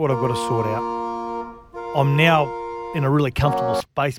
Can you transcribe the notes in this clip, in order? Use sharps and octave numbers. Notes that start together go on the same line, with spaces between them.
A#3 F4 A#4
F4 A#4 F5
F#3 A#3 C#4 F#4